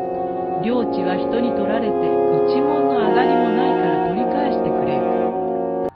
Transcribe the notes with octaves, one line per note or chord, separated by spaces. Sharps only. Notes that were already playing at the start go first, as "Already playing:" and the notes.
Already playing: F#2 C#3 F3 C4 F#4
A#2 F3 G#3 C#4 F#4
C#3 F3 C4 F4 G#4
F3 A#3 D#4 F#4
F#2 F3 A#3 D#4 F#4
F3 A#3 C#4 F#4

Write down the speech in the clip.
領地は人に取られて一文の上がりもないから取り返してくれよ。